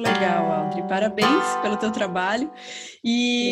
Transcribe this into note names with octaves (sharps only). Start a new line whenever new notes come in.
F#3 G3 F5
B3 F4 G4 A4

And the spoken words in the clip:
legal, Audrey. Parabéns pelo teu trabalho. E